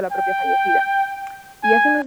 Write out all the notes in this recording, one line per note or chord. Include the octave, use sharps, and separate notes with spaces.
G5
G#5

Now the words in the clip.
la propia fallecida. Y hace unos